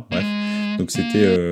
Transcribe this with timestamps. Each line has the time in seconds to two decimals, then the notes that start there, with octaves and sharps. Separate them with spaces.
0.12 A#3
0.19 G#3
0.96 A#3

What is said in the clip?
Bref, donc c'était,